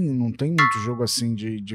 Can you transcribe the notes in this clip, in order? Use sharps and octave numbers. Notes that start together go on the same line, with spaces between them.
C#6 E6 F6 A6 B6 C7